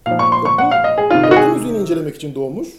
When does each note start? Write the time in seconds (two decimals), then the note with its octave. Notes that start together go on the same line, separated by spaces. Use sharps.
0.06 A#2 F3 F5
0.19 C#6
0.32 C6
0.45 C#6
0.58 F#5
0.71 F5
0.84 D#5
0.98 G#4
1.10 C3 D#3 F4
1.23 D#5
1.31 F#4
1.37 G#4